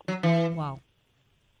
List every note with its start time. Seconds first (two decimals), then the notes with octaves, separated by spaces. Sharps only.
0.08 F#3
0.23 E3